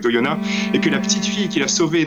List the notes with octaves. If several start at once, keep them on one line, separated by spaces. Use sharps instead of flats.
G3 A3